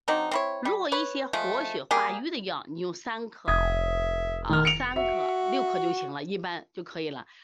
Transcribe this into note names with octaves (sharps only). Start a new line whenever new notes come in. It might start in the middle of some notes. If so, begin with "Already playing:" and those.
F#3 C4 D4 D#4
C4 E4 C#5
G3
B4 C#5
F3 G#3 A3
G3 A#3 G4 G#4
F1 E5 D#6 G#6
D#3 F6
C#7 D7 F7
F#4 E5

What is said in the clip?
如果一些活血化瘀的药，你用三克。啊，三克、六克就行了，一般就可以了。